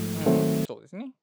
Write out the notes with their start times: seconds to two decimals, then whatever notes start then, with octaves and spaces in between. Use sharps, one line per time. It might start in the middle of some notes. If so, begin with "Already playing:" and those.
Already playing: G#2 F3 A3
0.26 D#3 F#3 A3 C4